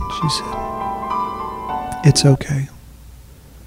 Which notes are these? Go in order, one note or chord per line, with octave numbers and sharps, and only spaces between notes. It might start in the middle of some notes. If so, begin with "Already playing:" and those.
Already playing: C2 B5 D6
D6
A5 C6
B2 A3
E5 G5
C2 G5 B5
C6
B5 D6
B2 A3
A5 C6
F#1 F#5 A5
C3 E3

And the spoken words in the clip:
She said, It's okay.